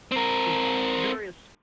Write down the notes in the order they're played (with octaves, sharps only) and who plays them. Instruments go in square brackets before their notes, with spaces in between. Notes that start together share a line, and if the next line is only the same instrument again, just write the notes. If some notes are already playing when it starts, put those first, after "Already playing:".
[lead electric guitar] C4 A#4